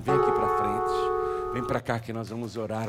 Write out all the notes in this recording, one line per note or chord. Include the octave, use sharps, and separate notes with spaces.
F#4 G#4 A4